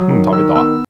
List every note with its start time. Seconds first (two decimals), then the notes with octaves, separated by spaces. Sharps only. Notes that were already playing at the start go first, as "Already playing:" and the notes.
Already playing: F#3 D#6
0.10 D#3
0.33 D#3 E6
0.56 B3 E6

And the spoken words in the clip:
Mm. Tar vi da.